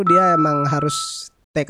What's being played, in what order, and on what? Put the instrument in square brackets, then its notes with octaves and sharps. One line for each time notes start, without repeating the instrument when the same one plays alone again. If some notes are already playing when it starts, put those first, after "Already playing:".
[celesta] E6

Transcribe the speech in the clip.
dia emang harus take